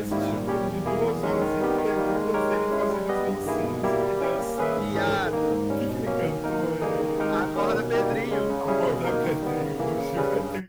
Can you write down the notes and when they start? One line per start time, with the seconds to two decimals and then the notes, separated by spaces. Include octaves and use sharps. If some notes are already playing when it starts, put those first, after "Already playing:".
Already playing: G#2
0.11 D#3 G3 A#3 E4
0.30 A#2
0.47 G3 C#4 G4 C#5
0.66 E2
0.85 B2 A#3 E4 G#4
1.04 E2
1.23 D#3 G#3 C#4
1.41 D#3
1.60 G3 B3 G4
1.78 D#3
1.97 G3 A#3
2.16 G#3
2.34 D#4 G4 A#4 C#5
2.52 G#3
2.71 C#4 E4
2.90 G3
3.09 B3 G4 B4 D#5
3.27 G2
3.46 D#3 A#3 E4 G#4
3.64 B2
3.83 G3 A#3 E4 G4
4.03 G3
4.21 C#4 E4 G4
4.39 A#3
4.58 C#4 G#4 B4 E5
4.77 G#2
4.95 E3 G3 C#4 G#4
5.13 D#3
5.33 A#3 D#4
5.51 G#2
5.70 G3 C#4
5.89 B2
6.06 A#3 C#4
6.25 D#3
6.44 A#3 D#4 A#4
6.63 E3
6.81 G3 A#3 D#4 G#4
7.00 D#3
7.18 G#3 D#4 G4 A#4
7.37 D#3
7.56 G3 A#3 C#4
7.74 B2
7.93 G3 A#3 D#4 G4
8.12 C#3
8.31 G#3 C#4
8.49 C#3
8.68 G3 C#4 E4 G#4
8.87 B2
9.05 A#3 D#4 A#4
9.23 D#3
9.42 G3 B3
9.61 C#3
9.79 E3 A#3
9.98 C#3
10.17 G3 C#4 G#4 B4
10.36 G2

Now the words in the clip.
Exato. assistir um filme de duas horas ininterruptas dele fazendo as dancinhas e dançando. Piado. O que, que ele cantou? É. Acorda Pedrinho. Acordar Pedrinho hoje vai ter